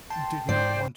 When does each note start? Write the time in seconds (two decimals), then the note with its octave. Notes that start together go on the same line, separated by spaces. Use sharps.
0.10 G5 A5 C6
0.49 G#2 C5 D5 G5